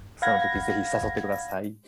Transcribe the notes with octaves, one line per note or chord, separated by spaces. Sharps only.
F5 F#5 B5 G#6 A#6